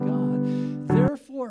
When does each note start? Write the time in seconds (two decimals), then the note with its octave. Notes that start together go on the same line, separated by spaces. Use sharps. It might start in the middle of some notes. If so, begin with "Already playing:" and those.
Already playing: D3 G3 B3
0.89 D3 F#3